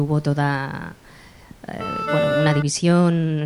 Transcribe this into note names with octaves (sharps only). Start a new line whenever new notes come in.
A4
D4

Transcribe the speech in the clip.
hubo toda eh, bueno, una división,